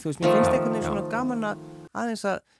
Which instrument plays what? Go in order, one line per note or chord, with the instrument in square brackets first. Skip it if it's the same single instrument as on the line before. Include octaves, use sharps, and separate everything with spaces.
[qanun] D#3 F3 A3